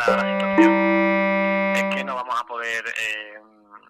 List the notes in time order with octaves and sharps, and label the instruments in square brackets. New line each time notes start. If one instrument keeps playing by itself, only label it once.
[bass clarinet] G3 [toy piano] C5
[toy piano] E4